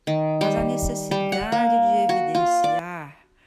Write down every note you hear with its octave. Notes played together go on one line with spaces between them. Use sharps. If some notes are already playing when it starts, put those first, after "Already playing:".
D#3
G3
G3
F#5
A#3
F#4
F4
D5